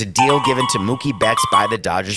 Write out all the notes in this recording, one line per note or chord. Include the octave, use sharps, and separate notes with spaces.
G5 A5
B5 C#6
A#5 C6
B5 C#6
B5 C#6
C6 D6
B5 C#6